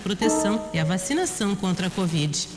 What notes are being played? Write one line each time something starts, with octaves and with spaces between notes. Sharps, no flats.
D#4 A4 A5
C#5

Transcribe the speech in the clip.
proteção é a vacinação contra a Covid.